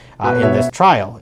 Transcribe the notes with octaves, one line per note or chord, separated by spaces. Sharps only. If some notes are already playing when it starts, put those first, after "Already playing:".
B2 B4
B2 C#5 E5